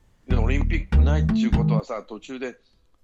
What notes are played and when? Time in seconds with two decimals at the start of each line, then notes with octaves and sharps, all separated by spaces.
0.30 D#1
0.92 D2 D#3
1.29 A3
1.52 D#3 G#3